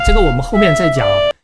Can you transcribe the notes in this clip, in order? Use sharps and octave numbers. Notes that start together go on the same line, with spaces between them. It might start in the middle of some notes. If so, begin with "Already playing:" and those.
Already playing: F5
E5
D5